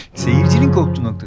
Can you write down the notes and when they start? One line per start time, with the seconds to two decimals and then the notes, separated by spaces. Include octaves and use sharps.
0.16 F#2 C#3 F3